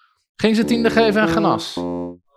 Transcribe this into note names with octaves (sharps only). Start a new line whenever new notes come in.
D2
E3
F2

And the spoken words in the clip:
Ging ze tiende geven en genas.